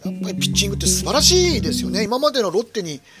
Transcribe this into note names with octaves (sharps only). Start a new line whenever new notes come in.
F#3
F#3
C#3
C#2
C#2
F#3
F#3
C#2
F#3
G#2
B3
F#3